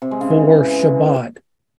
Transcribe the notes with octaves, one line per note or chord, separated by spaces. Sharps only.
C3
G#3
C#3
E3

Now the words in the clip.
for Shabbat.